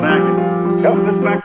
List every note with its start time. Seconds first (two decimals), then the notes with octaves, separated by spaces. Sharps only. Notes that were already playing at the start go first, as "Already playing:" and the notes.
Already playing: A#2 F3
0.09 G3
0.38 F4
0.65 G3
0.94 G3
1.22 C4